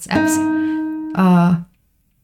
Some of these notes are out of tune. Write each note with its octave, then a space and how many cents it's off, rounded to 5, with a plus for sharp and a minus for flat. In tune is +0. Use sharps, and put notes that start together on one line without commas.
D#4 +10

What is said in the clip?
es Apps? Äh,